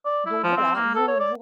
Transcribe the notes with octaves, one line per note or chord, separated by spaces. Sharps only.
D5
E4
F3
C4
A#3
A4
C#5
D5